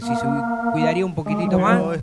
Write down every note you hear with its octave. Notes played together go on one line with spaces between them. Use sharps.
A#3
G#3
F#3
F#3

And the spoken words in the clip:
si se cuidaría un poquitito Pero más. es